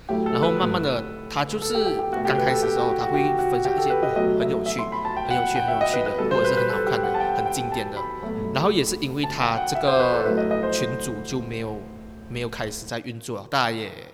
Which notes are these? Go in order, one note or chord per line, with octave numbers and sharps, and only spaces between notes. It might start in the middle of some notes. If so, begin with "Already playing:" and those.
A2 F#3 A3 G4
A4
B4
A4
G4
G4
G4
B2 A3 F#4
G4
B4
A4
G4
F#4
G4
F#4
G4
F#4
G4
A4
B4
D#5
B2 F#3 A3 D#5
E5
E5
C6
B5
A5
G5
F#5
G5
E5
D#5
B4
B4
B2 G3 A4
C5
B4
B4
A4
G4
F#5
A5
G5
G5
A5
B5
B2 F#3 A3
A5
G5
F#5
E5
C5
B4
A4
A2 F#3 A3 B4
D#5
D#5
C5